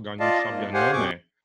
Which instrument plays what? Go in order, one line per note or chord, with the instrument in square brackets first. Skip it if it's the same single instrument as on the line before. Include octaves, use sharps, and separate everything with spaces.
[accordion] F4 D5 D#5 F5 A5
G#2 A#3
G4 C5 F5 F#5 G#5
F#2 B2 C4 G#4 C#6 D6